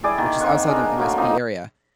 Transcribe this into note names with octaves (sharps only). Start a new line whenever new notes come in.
E4 G#4 D5 G5
D#3 A#3
A#3 C4 F#5 C#6
D4 G#4 A#4
F#3 A3 A#3
A#3 C4 D#4 F4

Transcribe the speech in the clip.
you know, which is outside the MSP area,